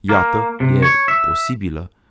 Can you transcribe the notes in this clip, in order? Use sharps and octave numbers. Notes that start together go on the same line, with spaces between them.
A#3
C3
C#5
E5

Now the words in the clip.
iată, e posibilă